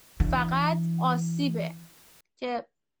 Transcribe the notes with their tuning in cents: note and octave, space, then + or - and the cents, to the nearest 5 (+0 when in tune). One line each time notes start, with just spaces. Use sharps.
E3 +20 D4 +0